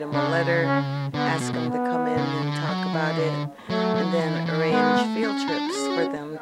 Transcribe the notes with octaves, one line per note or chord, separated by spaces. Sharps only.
C#3 D4
C#4
D3 B3
C#3
B2
B2
B3
C#3
D3
F#3
E3
D3
F#3 A3
F#3
E3
E3
G#3 B3
A3
C#4
D4
C#4 G#4
F#4